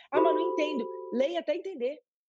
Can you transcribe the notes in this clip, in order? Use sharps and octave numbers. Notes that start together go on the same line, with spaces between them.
F#4 G4 A4 C5 B5